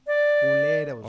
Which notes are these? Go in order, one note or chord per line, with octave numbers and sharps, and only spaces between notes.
D5